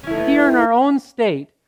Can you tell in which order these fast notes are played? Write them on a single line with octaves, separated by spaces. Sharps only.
C#4 E4 A3 D#4 B3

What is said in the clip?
Here in our own state,